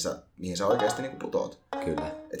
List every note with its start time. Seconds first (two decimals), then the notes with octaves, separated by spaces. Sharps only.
0.71 F#4
0.79 G#4
0.88 F#4
1.73 C#4
1.98 D#4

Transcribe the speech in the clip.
sä, mihin sä oikeasti niin putoat. Kyllä. Et